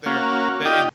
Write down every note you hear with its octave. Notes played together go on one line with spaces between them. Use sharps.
A#3 C#4 F#4 F5
D#4 F4 G4 D5 D#5 G5